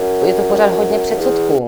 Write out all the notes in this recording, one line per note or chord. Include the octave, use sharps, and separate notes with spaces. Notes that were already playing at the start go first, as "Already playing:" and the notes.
Already playing: F#2
E2